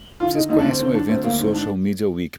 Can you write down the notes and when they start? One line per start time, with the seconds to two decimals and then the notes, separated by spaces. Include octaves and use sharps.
0.20 D3 F4
0.35 D3 D#4
0.49 D2 D#4
0.59 D4
0.65 D2 C4
0.79 D3 C4
0.94 D3 D4
1.08 D2 C4
1.24 D2 A#3
1.38 G#2 C4
1.54 D4